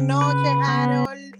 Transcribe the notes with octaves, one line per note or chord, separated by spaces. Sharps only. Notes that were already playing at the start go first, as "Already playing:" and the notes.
Already playing: C#3
B4
B3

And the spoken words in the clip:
noches, Harold